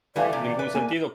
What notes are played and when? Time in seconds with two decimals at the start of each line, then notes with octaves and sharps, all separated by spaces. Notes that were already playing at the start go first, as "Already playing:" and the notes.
0.16 E3 G3 A3 B4 D5 F5 G#5
0.33 C3
0.59 B4
0.75 A#3 G#5